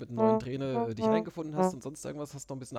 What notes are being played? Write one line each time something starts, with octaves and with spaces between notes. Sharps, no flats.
A3
A#3
A3
F#3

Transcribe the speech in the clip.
mit einem neuen Trainer äh, dich eingefunden hast und sonst irgendwas, hast noch ein bisschen